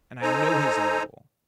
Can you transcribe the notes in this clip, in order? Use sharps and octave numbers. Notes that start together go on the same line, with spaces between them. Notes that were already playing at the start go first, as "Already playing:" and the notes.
D#4 A4 C5 G#5 A#5